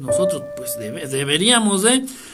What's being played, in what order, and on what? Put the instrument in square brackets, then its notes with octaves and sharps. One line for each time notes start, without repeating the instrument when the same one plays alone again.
[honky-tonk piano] D5